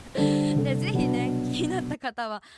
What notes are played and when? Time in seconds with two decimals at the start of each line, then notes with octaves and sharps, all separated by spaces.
0.15 D3 G3 D4 A4 C5
0.56 C3 G3 D4 A4
0.94 B2 F#3 B3 D4 F#4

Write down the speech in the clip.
でぜひね気になった方は